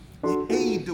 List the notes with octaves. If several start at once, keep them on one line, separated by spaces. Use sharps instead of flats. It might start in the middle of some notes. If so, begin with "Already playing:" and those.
D4 F#4 A4 C6
A#3 D#4 F4 F#4 G#4 A4